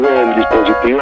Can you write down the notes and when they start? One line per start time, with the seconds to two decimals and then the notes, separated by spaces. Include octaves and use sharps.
0.04 C#5 F5
0.16 F5 G#5
0.27 D#5 F#5
0.39 C#5 F5
0.51 B4 D#5
0.65 C#5 F5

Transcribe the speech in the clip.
el dispositivo